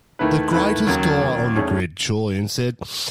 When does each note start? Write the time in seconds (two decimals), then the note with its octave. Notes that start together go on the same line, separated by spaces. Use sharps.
0.19 D#2 D#3 A3 E4 B4
0.52 D#2 D#3 A3 E4 B4
0.87 D#2 C#3 F#3
1.21 D#2 C#3 F#3
1.55 E2 D#3 A3 C#4 G#4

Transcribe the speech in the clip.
the greatest guy on the grid, surely, and said,